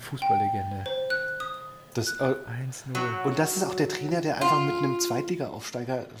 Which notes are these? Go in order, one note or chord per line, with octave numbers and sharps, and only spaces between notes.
G5
C5
F#6
D#6
F#6
F#3
F4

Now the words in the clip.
Fußballlegende. Das, äh, 1-0. Und das ist auch der Trainer, der einfach mit einem Zweitliga-Aufsteiger